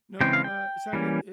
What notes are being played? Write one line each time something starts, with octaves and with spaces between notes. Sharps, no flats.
C#3 E3 G#3 C4 G5
F5
G5
E3 G3 A#3 C#4